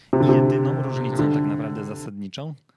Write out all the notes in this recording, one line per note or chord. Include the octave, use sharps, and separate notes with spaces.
C3
D3
C3
D3